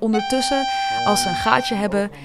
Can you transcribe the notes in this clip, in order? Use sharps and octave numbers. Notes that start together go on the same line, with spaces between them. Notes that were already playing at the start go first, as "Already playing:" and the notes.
F#5
G5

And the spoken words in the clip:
ondertussen, als ze een gaatje hebben,